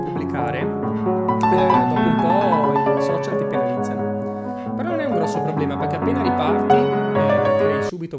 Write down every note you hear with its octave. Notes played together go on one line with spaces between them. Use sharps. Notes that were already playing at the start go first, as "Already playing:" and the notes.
Already playing: C#3 F3 G#5
F#2
D3
G#3
A2
F#3
A2 B5
A5
F#3
G#5
B5
B2 A5
A3
A3 G#5
A5
A3 G#5
B5
C#3 B5
A5
C#3 D5
C#5
C#3 C#5
G#3 C#5
B3 C#5
G#2
G#2
G#2
B3
A2
A2 C#5
D5
G#3 F5
A5
D3 G#5
F#2
D3
F#2
B3
G#3
C#3 F#5
G#3
G#2 C#5
D5
G#2
C#5
G#3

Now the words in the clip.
pubblicare, eh, dopo un po' i social ti penalizzano. Però non è un grosso problema perché appena riparti eh, crei subito